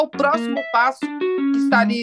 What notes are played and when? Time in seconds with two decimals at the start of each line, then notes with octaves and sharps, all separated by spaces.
0.14 F#2
0.34 A#3
0.57 E5
1.03 D4
1.21 F#4
1.38 C#4
1.72 G#3